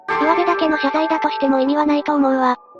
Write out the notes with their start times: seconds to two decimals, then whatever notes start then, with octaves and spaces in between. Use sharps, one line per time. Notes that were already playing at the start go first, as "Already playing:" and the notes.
0.08 G4 A4 C6 D6